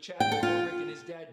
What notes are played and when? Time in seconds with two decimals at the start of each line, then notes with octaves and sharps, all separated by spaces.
0.20 G5
0.32 A4
0.43 F4